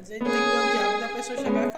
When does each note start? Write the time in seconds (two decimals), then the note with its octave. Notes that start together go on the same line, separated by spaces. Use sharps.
0.21 B3
0.25 A#3 C#4 G#4
1.38 C#4
1.46 G#3 B3